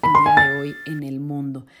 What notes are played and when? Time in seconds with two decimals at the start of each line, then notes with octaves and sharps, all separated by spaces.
0.03 B5
0.15 C6
0.26 G#5
0.37 A6